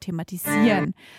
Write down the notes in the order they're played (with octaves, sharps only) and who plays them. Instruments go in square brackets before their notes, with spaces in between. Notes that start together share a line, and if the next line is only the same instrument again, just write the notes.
[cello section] A2 D3 G3 D4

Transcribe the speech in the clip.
thematisieren,